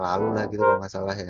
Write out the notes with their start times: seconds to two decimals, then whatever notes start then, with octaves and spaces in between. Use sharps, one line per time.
0.16 A#1 A2 E3 G3 B3 A4 B4
0.60 A#4 C5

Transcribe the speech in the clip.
lalu lah gitu kalau nggak salah ya.